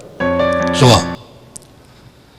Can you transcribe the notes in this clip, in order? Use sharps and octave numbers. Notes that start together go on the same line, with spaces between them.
F2 C#5
D5
F2